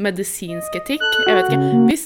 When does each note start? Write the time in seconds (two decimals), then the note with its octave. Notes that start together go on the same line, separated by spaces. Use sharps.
0.47 D#5
1.00 A4 F#6
1.27 F#4
1.48 C#3
1.72 A#3